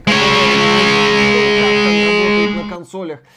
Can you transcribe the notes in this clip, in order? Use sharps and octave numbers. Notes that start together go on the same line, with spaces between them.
G#3 C#5